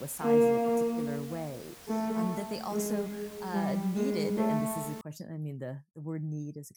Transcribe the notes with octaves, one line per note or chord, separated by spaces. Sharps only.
A#3
A3
G#3
G3
G#3
A3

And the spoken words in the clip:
was sized in a particular way, um, that they also uh, needed, and this is a question, I mean, the, the word need is a